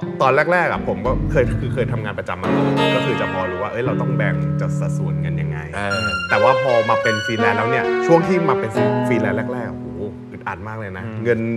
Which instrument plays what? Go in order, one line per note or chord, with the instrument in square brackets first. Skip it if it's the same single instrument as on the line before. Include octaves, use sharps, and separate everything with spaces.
[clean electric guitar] F3 G3
[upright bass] C2 [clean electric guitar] G3 A#3 B3
[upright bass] F#1 [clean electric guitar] G2 D#3 A3
[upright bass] G#1 [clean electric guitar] A#2 D3 A3
[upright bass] B2
[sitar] G#2 [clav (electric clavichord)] C#3 F#3 A3
[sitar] A#3 [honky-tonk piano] A#4 D#5 A5
[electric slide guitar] D3 F#3
[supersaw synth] F6
C5
C#5
F#6
A#3
F#4
G3
[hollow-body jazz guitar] B2 G#3